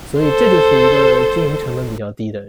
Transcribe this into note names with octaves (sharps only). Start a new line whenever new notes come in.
A4 C5